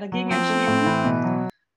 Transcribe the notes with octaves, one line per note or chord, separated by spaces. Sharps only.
F#3
F3 C4
A3
A2
E3
B2
F#3